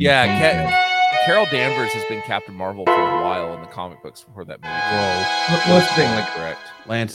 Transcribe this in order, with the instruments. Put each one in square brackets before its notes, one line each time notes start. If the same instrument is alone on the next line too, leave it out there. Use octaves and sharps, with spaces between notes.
[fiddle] F#4
F#5
D#5
A4
[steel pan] F4 A4 B4 E5 B5 C6
[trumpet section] G#3 E4 B4 C5 F#5 G#5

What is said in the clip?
Yeah, changed Ca- that. Carol Danvers has been Captain Marvel for a while in the comic books before that movie came out. Whoa. What's the thing? Like, correct. Lance